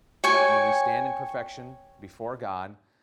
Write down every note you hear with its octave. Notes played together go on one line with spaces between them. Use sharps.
C#5 G5 G#5 C#6